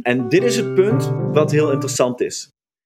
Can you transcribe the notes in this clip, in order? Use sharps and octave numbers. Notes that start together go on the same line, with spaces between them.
F#4
C3 G4 C#7
F6
B2 D3
F3 G3
D4 D6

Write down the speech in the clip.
En dit is het punt wat heel interessant is.